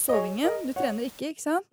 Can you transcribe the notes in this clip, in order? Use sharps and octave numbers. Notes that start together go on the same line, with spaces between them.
D#5
G#4 C#5
A#4 D#5
C#5 F#5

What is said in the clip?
sovingen. Du trener ikke, ikke sant?